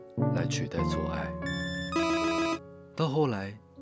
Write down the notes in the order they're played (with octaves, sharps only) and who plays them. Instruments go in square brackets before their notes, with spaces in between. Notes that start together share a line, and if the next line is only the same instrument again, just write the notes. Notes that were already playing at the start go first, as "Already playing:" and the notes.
[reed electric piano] A#2 C#3 D4
D#2 F3 C6
[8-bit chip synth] A6
E4 D#6